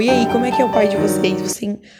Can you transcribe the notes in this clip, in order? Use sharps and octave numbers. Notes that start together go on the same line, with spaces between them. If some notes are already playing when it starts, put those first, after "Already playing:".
F#2 D3 G3 G5
G5
A5
D5
G2 D#3 F#3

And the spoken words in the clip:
E aí, como é que é o pai de vocês? Você,